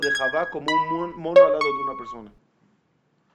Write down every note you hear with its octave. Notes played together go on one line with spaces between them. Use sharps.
G#6
G#6
B5
C#5
C#6